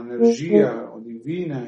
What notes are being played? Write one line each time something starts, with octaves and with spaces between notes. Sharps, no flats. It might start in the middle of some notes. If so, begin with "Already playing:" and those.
A#3
G#3